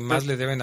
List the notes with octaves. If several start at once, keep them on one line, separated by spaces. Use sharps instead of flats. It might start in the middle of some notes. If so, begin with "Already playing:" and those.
D#3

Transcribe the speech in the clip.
más le deben